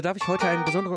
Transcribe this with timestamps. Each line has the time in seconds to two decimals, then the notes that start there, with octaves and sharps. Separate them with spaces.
0.21 A5 C#6 D6
0.40 B3 A#4 G5 D6
0.66 G4 D6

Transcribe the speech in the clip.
darf ich heute einen besonderen